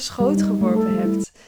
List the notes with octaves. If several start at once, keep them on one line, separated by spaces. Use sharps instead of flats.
G3
D#4
A3
A4
G3
E4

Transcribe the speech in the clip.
schoot geworpen hebt.